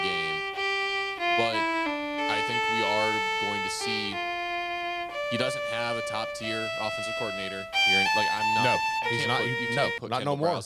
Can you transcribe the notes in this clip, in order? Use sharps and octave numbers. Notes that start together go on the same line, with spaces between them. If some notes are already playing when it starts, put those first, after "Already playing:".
Already playing: G4
G4
F4
E4
D4
A4
A4
G4
F4
D5
E5
G5
A5
A5
A#4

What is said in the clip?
game. But I think we are going to see He doesn't have a top tier offensive coordinator here. In, like I'm not. No, you he's can't not- Put, you- you no, can't put not Kendall no more.